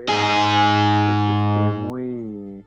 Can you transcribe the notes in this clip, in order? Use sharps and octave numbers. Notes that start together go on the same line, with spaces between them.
G#2 G#4